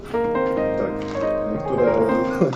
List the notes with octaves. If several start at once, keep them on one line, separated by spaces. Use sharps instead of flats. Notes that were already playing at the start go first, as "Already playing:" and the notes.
Already playing: G#3
A#3 A#4
D#3
C4 C5
G#2 D#4 D#5
G#2
C#5
G#3 D#4 D#5
D#3
G#4
C5
G#2 A#3 A#4
C4 C5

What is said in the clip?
Tak. Niektóre,